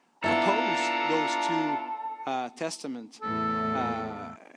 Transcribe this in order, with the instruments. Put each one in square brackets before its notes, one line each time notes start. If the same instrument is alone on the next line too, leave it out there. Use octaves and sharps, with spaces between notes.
[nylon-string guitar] B3 E4 E5 [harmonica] D4 F4 A#5 [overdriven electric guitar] A4
[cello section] E2 A2 A3 [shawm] A4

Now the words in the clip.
opposed those two uh, testaments, uh,